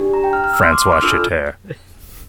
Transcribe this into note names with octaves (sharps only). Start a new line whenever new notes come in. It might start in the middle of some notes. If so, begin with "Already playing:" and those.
Already playing: D4 G4
A#5
G5
F6
F6
E6
C6
D6
F6
D4 F4 A4 E6